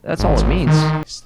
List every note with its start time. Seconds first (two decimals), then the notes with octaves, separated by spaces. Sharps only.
0.19 G#1
0.67 D#3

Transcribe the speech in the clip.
That's all it means. Space.